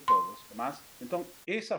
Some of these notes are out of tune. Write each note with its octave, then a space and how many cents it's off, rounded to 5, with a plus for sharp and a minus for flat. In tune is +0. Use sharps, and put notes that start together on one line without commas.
C6 -5